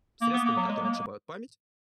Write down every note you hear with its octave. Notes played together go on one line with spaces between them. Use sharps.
A#3
B3
A#3
F#3
G#3
A#3